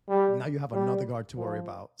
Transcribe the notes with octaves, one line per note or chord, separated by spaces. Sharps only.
G3
G3
F3